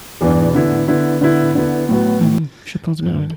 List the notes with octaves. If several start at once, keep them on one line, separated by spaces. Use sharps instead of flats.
E2 E3 B3 D4
D3 B3 E4
D3 B3 E4
D3 B3 E4
D3 B3 E4
A2 F#3 B3
A2